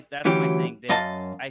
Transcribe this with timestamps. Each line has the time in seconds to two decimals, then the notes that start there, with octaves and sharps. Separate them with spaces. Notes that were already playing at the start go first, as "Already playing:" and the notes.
0.25 D2 E3 F#3 C#4 G4
0.89 F#2 D#5 F5 A5